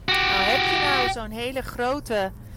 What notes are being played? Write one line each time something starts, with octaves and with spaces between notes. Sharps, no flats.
F#4 G4